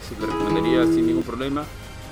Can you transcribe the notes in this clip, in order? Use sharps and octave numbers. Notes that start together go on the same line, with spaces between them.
E4
G#4
G#3
E3